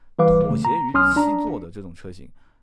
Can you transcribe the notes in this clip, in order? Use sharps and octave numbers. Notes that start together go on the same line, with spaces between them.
E3 G3 B4 F5 D6
A1 C#3 A3
A#5
B1 C#4 C6 D#6 F6
D4 A#5